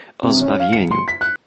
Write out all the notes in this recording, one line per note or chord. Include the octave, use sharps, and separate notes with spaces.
C3
C#4
F5
C#7
C6
B6
F#6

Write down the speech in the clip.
o zbawieniu.